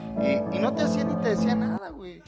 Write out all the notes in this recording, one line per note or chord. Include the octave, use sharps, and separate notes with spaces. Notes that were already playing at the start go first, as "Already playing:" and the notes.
Already playing: A1
G2 E3 G3 A3 E4
A1 G3
G2 E3 F3 A3 E4
A1
A2 E3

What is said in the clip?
y, y no te hacían ni te decían nada, güey.